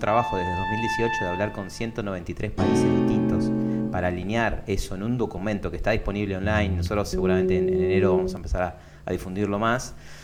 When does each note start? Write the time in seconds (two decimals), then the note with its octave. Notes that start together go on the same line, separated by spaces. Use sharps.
0.07 A5
2.57 C3 A3 C#4 D#4 F#4
6.43 F2
7.13 F#3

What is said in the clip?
trabajo desde 2018 de hablar con 193 países distintos para alinear eso en un documento que está disponible online. Nosotros seguramente en, enero vamos a empezar a difundirlo más.